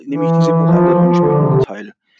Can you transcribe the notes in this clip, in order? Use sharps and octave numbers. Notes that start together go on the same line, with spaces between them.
E3
E3
F3
F3
D3
C3